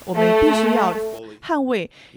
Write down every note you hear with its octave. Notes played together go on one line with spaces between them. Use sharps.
A3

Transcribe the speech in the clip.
我们必须要捍卫